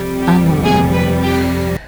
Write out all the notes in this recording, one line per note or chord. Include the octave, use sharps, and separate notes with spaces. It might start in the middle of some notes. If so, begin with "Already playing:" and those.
Already playing: F2 C3 G3
G4
G#4
B4
G4